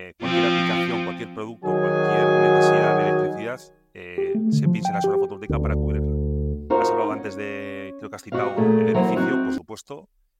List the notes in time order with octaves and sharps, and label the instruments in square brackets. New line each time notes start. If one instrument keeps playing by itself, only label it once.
[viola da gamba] F3 C4 F4
[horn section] D#3 F#3 F#4 G#4 G#5
[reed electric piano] G4
A3
D3
F3
G5
G4
[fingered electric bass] D2
[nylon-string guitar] D#4 F4 F#4 A#4 C5
C#4
F#4 G4 D#5 F5
A#2 A3 G#4
E3 F#3 A#3 C5
C4 D#4 F#4